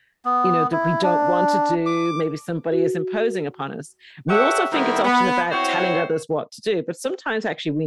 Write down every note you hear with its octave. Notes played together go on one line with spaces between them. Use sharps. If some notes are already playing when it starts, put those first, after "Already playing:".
B3
E4
D4
D6
F#4
G4 A4 C#5 E5 F#5
D#3 G3 A3 B3 C4 E4
B3
C4 E4 F#4 C5 C#5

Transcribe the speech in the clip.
you know, that we don't want to do. Maybe somebody is imposing upon us. We also think it's often about telling others what to do, but sometimes actually we